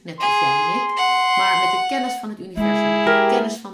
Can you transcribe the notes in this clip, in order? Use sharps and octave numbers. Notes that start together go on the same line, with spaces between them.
G#4 C6
F#5
G#3 E4 G#4
G4 A#4